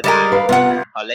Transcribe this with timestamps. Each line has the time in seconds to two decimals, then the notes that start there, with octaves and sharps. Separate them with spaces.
0.04 G3 G#3 A#4
0.32 B4 F5
0.49 C3 B3 F4 F#5